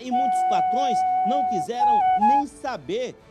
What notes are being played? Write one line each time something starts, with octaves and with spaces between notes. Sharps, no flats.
F#5
G#5
F#5
G#5